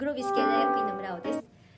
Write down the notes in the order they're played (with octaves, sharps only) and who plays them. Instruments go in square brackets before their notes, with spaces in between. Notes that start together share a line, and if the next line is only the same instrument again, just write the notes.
[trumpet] G4
[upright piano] C4 D4
B3 C#4
C#4 D#4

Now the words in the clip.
グロービス経済学院の村尾です。